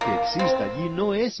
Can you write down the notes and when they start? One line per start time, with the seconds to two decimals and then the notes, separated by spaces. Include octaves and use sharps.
0.01 A#3
0.39 C4